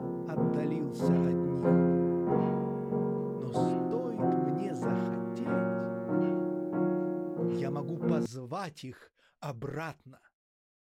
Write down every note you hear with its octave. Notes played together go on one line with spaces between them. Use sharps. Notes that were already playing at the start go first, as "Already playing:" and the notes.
Already playing: C#2 C3 F3 A#3
C#2 C3 F3 A#3
F2 C#3 F3 C4 F4
F2 C#3 F3 C4 F4
C#2 C#3 F#3 A#3
C#2 C#3 F#3 A#3
C3 F3 C4 D#4 F#4
C3 F3 C4 D#4 F#4
A#2 F#3 C#4
A#2 F#3 C#4
D#3 F#3 C#4 F4
D#3 F#3 C#4 F4
A#2 F3 A#3
A#2 F3 A#3